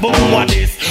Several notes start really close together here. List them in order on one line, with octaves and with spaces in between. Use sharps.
F2 D#3 B2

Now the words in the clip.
Boom what this?